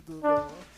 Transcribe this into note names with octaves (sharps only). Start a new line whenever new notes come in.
D4